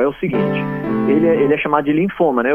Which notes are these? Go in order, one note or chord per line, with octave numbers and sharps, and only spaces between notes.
D3 G3 C4 A4
C3 A3 E4
D3 C4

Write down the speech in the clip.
É o seguinte, ele é, ele é chamado de linfoma, né?